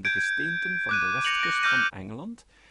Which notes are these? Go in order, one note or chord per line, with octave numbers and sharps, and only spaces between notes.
G6 G#6 D7
D6 F#6 D#7
A#6 C#7 F7 F#7
A#6 D7
D6 F6 G6 A#6 D#7